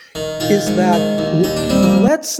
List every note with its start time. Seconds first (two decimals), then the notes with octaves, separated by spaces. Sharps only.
0.15 D#3
0.40 D#3 F4
0.67 G#2
0.93 D#3
1.18 D#2
1.44 D#2 D#4
1.57 D4
1.70 G3 C4
1.83 A#3